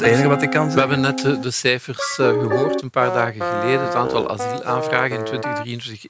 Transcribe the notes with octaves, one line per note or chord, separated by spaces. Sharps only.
C4 G#4 F5
C#5 C#6 D6 F6 B6
D4 D#4 G#4 D5
C#4 F#4 G4 C#5 D5
F#3
F3
C2
B3
D#3
A2
D4